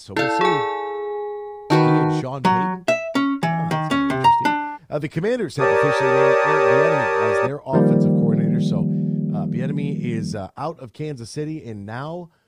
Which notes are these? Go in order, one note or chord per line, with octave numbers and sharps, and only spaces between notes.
E4 A4 D5 F5
G#4 G#5
D#3 F#4 B4 A5
F#3
E5
C#4
E3
D#3
C#4
C3
A#5
D4
G4 A#4 C#5 D5 A5 D#6
D#3 F3 G3 A#3